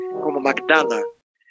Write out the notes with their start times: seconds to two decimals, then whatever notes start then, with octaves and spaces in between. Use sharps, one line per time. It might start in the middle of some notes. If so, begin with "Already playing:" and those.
Already playing: F#4
0.11 C3 D#3 G3
0.42 G#2 F3 A3 F#4
0.73 A2 E3 G3 B3 A#4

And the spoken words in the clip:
como Magdala.